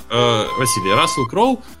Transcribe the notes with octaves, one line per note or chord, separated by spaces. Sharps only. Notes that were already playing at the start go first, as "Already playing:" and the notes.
G#4
C6
C6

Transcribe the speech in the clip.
э, Василий, Рассел Кроу,